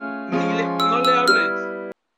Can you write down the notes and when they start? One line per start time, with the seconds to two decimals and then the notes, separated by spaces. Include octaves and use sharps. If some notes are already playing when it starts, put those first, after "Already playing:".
Already playing: A3 C#4 F4 G#4 F6
0.32 F3 G#3 C#4 F4
0.80 E6
1.05 E6
1.28 G3 B3 E4 F6